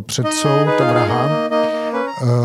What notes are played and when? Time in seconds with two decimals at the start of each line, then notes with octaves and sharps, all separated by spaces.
0.24 D#4 D#5
0.45 G#4
0.66 D#4 B4
0.80 F4 F5
0.87 G#4
0.94 F4 F5
1.08 A#3 D#4 D#5
1.29 A#3
1.50 A#3 D#4 D#5
1.72 A#3
1.93 C#4 B4
2.07 A#5